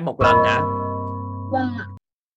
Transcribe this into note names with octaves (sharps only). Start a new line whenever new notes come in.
G2 C3 A#3 A#4 D#5 B5 C#6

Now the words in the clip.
một lần hả? Vâng ạ.